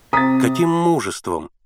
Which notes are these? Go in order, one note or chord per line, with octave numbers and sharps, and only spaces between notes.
C3 C4 A#5 D#6 A6 B6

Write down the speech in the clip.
Каким мужеством,